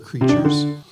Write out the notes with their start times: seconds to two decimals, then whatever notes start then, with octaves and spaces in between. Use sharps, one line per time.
0.21 C3
0.29 D4
0.37 D#3
0.45 D3